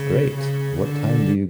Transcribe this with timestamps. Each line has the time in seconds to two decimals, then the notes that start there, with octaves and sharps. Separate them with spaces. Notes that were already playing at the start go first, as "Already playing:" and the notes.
Already playing: C#3
0.36 C#3
0.82 D3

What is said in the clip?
great. What time do you